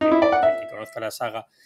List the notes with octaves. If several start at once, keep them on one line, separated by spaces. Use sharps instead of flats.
D#4
E4
D5
F#5
E5